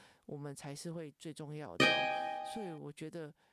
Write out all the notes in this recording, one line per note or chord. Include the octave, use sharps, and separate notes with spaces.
D#5 G5 G#5